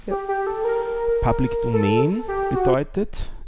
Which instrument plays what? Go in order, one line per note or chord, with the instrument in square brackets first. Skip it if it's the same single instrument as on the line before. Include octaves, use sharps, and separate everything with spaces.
[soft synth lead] G4
G4
A4
A#4
A4
G4
F#4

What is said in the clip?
Ja. Public Domain bedeutet